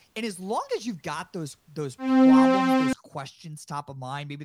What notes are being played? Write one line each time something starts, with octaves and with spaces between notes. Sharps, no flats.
C4